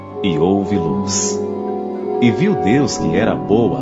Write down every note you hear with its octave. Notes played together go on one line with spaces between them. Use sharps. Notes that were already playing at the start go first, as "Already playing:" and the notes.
Already playing: C#5
B2 G#3 F#5
E5
F#5
B2 G#3 E5
E4
C#4
B2 G#3 E4
G#4
B4
G#2 F#3
G#2 F#3
G#2 F#3 F#5
C#5
C#4
B3
G#2 F#3
B2 F#3 C#4
E4
F#4